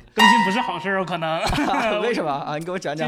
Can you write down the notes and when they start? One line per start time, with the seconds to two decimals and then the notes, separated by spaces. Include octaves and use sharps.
0.19 A#5 B5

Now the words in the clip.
更新不是好事儿，有可能。为什么啊？你给我讲讲。